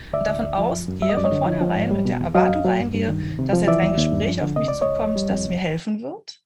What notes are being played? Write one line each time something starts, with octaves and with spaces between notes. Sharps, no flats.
D2 D5 E5
D2
D2
F3
F#2
F#2
G3 E5
D#5
F#2 D5
C#5 D#5
D3
F3
F3
G#2
G3
B2
E2
F#3 D#5 F5
F#2
F#3
G2
G2
D#3
C2
C3
F3
E3 D5 E5
D#2
D#2
G2
F3
D3
C3 D#5
C#2 D5
C#2 C#5 D#5
F2
G3
F2
C2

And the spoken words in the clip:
davon ausgehe, von vornherein mit der Erwartung reingehe, dass jetzt ein Gespräch auf mich zukommt, das mir helfen wird.